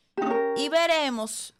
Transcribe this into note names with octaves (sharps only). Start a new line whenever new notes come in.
C#4 D#4 G4 A#4